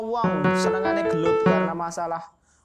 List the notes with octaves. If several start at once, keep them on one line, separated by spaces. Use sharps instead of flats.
F#3
F#3
A4
E4
A4
A4
F#3